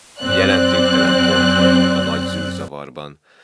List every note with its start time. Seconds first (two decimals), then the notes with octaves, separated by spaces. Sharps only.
0.20 F#2 C4 D5 F#6